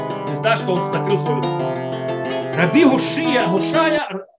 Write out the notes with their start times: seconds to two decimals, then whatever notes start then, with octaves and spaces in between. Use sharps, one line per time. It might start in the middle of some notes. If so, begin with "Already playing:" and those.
Already playing: C3 D#3 G#3 B3 B4 B5
0.10 G3
0.27 D3
0.43 D3
0.60 B3
0.76 G3
0.93 D3
1.09 D3
1.26 B3
1.42 F3 A#4 A#5
1.59 C3
1.75 C3
1.92 A3
2.08 F3 A4 A5
2.25 C3
2.30 G#4 G#5
2.42 C3
2.53 G4 G5
2.58 A3
2.75 G#3 E4 E5
2.91 E3
3.08 E3
3.24 B3 D#5
3.40 G#3 E4 E5
3.57 E3
3.74 E3 D#4 D#5